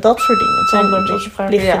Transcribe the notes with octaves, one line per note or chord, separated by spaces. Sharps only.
E6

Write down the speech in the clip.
Dat soort dingen. Het zijn een beetje Tandartsafspraken, verplichte ja.